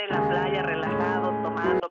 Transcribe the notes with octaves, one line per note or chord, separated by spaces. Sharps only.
D#2 C#3 G#3
A2 G#3 C#4
F#3 B3 E4 G#4